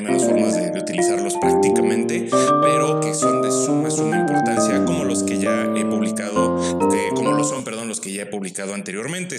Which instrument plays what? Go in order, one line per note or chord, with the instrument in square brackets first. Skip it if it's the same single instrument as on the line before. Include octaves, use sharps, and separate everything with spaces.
[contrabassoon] C3 [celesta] F4 F5
[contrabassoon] A#2 [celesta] D5
[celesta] D#4 D#5
[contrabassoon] A2
[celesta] D#4 D#5
F4 F5
A5
[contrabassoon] F2 [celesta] G4 G5
[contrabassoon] G2
A#2
[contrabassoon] C3 [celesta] D5 D6
[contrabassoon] D3 [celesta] D5 D6
[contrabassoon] D#3 [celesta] D5 D6
[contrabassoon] C3 [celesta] D#5 D#6
[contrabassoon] D3
D#3
D#3
[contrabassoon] F3 [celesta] G5 G6
[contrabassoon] D3
[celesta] G5 G6
[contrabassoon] A#2
[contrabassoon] A2 [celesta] D#5 D#6
[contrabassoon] G2
F2
G2
[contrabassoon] A2 [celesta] D5 D6
[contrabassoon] F2 [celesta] C5 C6
[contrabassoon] G2 [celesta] A#4 A#5
[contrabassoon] C3
[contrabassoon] D3 [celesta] C5 C6